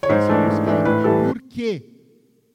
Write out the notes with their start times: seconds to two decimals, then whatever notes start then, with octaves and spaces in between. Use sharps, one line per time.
0.03 C#5
0.09 G#2 C5
0.28 E3 A3 D4
0.47 G#2
0.66 E3 A3 D4
0.85 A2 B4
1.04 E3 G3 A4